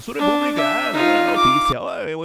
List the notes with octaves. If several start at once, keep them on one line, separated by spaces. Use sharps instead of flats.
D4
E5
D#4 F4
D6